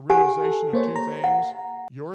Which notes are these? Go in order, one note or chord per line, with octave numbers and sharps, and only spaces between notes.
G4 F#5 G#5
A4
A#3 C5 C#5
A#5
F#5